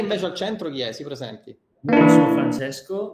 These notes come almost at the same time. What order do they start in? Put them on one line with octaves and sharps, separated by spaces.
A#3 D4 E4 E3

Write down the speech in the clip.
invece al centro chi è? Si presenti? Io sono Francesco,